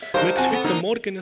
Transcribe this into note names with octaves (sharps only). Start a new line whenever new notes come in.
E5
G3 D4 D#4 F#4 A#4 C5 F5
C3 F4 F#4 F#5 G#5 A5
B3 A4
D3 A#3 D#4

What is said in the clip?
Möge es heute Morgen